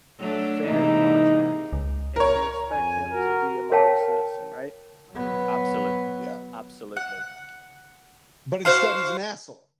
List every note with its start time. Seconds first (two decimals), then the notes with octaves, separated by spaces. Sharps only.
0.19 F#3 A3 D4
0.64 G#2 C3 E3 A#3 D#4
1.73 C#2
2.16 A#4 C#5
2.71 F2 G#5
3.12 F#4 A#4
3.71 A#4 C#5 F5 G5 A5
5.11 F#3 B3
6.97 F#5
8.65 F#4 C5 F5 C6